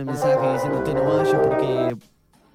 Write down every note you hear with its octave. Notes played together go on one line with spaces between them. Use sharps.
D3
C4
A#2
B4
C2
C3
G#2
G4
C2
D#4
B2
E4